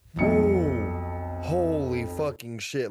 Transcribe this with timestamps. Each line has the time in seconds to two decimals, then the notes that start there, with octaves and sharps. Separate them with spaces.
0.19 B1 F2 C#7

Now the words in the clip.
Whoa. Holy fucking shit.